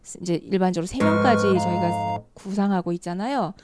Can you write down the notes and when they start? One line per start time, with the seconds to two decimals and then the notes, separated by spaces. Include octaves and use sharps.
1.00 F2 G#2 B4 C#6 F6
1.55 F5 A#5